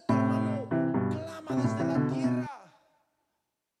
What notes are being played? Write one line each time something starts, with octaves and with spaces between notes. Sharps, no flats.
A2 C3
C3 E3
G2 B2
C3
B2
A2
C3 E3
B2 D3
C3
B2